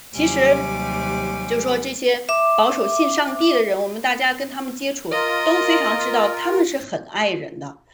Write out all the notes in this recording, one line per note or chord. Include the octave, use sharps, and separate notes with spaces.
D#2 C3 F#3 G3 G#5 D6
E5 D6
F4 A#4 D#5